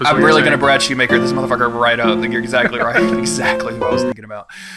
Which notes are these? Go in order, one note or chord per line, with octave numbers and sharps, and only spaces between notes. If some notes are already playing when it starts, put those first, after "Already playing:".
A2 F3 C5
C#5
A2 F3 D5
A2 F3
A2 F3 C#5
C5
B4
B2 F#3 C5